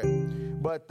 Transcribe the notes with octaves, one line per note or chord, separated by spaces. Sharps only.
C#2 C#3 E3 G4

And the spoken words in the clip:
it. But